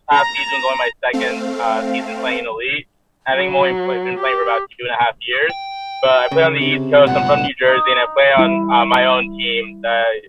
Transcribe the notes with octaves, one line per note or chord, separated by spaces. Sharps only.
A#5
A3 C4 F5
F#3
G4
G5
C#3
C3
C#2 G2 B2 F#5
D#4
G3 E4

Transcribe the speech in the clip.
past season was only my second uh, season playing in elite. I think I've only play, been playing for about two and a half years. But I play on the East Coast. I'm from New Jersey, and I play on uh, my own team that